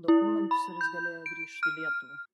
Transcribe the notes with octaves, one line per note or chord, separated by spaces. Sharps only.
E4
B5
G6
D7
F6